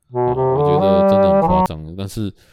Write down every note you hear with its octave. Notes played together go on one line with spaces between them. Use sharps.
B2
C3
D3
G3
E3
F#3